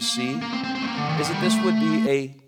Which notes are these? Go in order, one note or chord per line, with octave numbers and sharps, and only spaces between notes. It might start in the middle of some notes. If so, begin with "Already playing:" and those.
Already playing: A#3
A#3
C4
C4
C4
A3
A#3
D3
D#3
D3
D#3
G3
A3